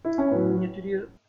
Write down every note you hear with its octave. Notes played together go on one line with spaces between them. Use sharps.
E4
C#4
A2 F#3 B3